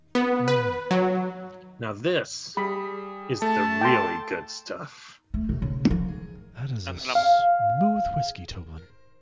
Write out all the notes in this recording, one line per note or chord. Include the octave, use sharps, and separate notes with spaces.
B3
B4
F#3
G3 G#4 B5
A3 A5
G5 C6
A3
C3
C#3
F3
F5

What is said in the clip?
Mm. Now this is the really good stuff. That is a And I'm- smooth whiskey, Toblin.